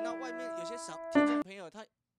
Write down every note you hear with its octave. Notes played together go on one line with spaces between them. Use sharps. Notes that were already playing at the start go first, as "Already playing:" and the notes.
Already playing: E4
D4